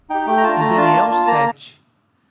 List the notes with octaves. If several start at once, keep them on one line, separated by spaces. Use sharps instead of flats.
D#4 G4 G5
A3 G5
A#5
D4 F4 A5
A3 A#5
D4 F4 A5
A#3
F4
A#3 A#5